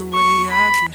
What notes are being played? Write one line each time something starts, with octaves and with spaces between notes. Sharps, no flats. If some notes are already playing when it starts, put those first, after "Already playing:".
C#6
B5